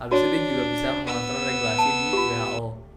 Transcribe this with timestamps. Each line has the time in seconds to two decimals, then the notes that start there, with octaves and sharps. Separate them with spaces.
0.11 D4 F#4 C#5
1.07 B3 E6
1.78 A5
2.13 F4 G4